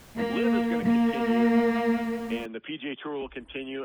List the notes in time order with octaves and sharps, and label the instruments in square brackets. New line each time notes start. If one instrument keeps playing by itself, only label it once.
[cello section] A#3
A#3